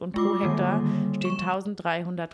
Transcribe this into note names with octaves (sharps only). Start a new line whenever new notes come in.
G#3 F4 D6
D3 D#3 G3 A#3
C#6 E7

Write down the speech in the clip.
und pro Hektar stehen 1300